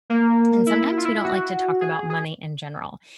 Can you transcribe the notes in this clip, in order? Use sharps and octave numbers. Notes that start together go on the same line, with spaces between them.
A#3
E4
E4
F4
E4
F#4
G#4
G#4